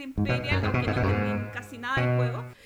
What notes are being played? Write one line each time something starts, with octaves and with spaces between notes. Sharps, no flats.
G#2
B2
F#2
G#2
B2
G#2
B2
F#2
G#2
B2